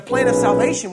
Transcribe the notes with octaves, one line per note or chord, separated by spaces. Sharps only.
B1 A#2 C#4 G#4 B4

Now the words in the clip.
plan of salvation,